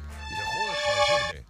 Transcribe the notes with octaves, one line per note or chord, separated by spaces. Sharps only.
A5
D5 G#5 C#6 A6